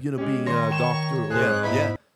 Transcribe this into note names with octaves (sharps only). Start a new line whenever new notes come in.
G#3 C#4 G4
D#3 C#5 C6 A#6
G5 C#6 E7
C4 G#4 F#6
G#2 B3 D#4 E4 B5